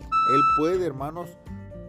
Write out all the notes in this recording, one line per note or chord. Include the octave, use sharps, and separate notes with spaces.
E6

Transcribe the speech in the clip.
Él puede, hermanos,